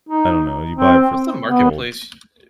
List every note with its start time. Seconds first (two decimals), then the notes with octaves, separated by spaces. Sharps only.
0.09 D#4
0.76 C4
1.44 B3